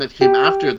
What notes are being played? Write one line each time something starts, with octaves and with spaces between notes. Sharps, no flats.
G4